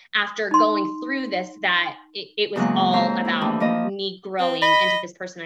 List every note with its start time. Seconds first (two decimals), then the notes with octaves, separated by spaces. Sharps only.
0.51 D#4 C6
2.56 E2 C#3 F#3 G#3 A#3 F#6
2.93 F2 G#2 C5 A#5
3.25 E4
3.41 D#2 E3 A3 D4
3.60 F3 A#3 D#5
4.40 C4
4.62 D#5 B5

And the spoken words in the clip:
after going through this that it, it was all about me growing into this person